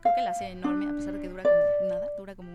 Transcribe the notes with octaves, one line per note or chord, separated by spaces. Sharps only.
F5
D4
D5